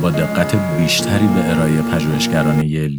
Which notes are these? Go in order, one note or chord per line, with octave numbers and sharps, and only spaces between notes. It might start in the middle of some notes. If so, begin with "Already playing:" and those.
Already playing: C#3 F3 C#4
G#3
C#3
F3
A#2
A#3
A#2
F3
A#2
A#3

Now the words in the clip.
با دقت بیشتری به ارائه پژوهشگران یل